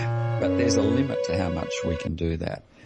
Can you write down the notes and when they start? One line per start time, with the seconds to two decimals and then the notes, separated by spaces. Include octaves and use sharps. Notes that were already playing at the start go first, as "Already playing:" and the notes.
Already playing: A#2
0.10 C#5
0.40 F#2 B4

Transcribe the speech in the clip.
But there's a limit to how much we can do that.